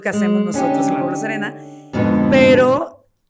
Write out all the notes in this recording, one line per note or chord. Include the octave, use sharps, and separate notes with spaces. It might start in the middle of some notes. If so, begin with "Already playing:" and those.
G#3
D3 C#4 D#4 G4
F2 G#2 B2 D3 D#3